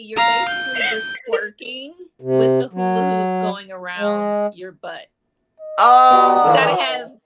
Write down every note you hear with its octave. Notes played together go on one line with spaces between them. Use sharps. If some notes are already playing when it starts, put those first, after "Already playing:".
F5 A#5
G6
C3
F#3
G#3
D#5
B3 F#4 G4 D5 G5 A#5
D#3 E3 A4 B4